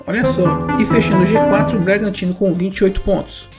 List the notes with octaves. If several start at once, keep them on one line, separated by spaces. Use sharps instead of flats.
E2 C4
E2 D4
C3 D4
E2 E4
E2 E4
C3 D4
E2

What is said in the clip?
Olha só. E fechando o G4, Bragantino com 28 pontos.